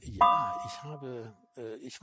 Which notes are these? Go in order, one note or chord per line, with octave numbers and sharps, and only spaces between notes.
F5 B5 D6 D#6